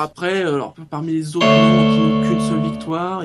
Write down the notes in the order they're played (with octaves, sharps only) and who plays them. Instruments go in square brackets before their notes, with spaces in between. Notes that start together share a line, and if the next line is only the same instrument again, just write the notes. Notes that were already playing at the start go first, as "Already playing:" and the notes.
[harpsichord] D2 A3 C#5 C6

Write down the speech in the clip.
après, euh, alors, parmi les autres noms qui n'ont qu'une seule victoire,